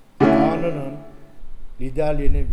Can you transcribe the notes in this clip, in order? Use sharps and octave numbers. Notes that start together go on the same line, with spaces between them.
D2 D3 A3 C#4 E4